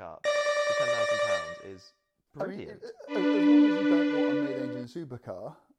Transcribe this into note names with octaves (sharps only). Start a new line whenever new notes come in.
D5 A#6
D4 B4